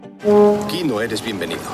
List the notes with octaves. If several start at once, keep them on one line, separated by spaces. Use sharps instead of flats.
G#3